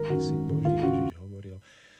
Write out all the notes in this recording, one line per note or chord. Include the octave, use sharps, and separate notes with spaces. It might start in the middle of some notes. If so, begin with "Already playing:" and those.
Already playing: G#1 A#4
F#2 D#3 F#4
G#1
F#2 D#3
D#2 F4
C#3 F#4